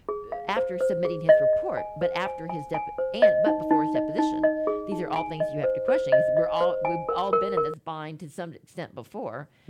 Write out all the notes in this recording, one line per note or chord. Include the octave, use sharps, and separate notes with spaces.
G#4
F5
C5
C5
G#4
D#5
D#5
G#5
C5
G#5
G#5
G#5
C5
D#5
D#4
D#4
D#5
D#4
D#5
G#4
D#4
G#5
D#5
C5
C5
D#5
D#5
C5
G#5
A#4
A#4
A#4